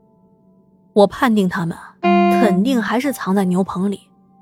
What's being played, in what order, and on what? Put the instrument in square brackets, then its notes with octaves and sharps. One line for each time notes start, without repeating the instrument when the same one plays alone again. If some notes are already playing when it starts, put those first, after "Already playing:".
[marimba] G3 [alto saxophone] F4